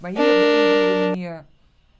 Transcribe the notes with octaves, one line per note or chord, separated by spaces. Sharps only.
D4 A#4